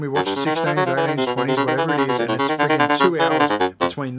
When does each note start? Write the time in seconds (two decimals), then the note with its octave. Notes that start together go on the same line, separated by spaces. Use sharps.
0.15 F#2
0.26 G2
0.36 C#3
0.46 D#3
0.56 E3
0.66 F3
0.77 F#3
0.86 F3
0.97 E3
1.07 D#3
1.17 C3
1.26 B2
1.37 B2
1.48 C3
1.57 C#3
1.68 D#3
1.78 E3
1.88 D3
1.98 C#3
2.09 B2
2.18 A#2
2.28 A2
2.39 C#3
2.49 D#3
2.59 D3
2.69 D#3
2.79 D3
2.89 D3
3.00 C#3
3.19 E3
3.29 D#3
3.40 D3
3.50 G#2
3.60 F#2
3.81 F2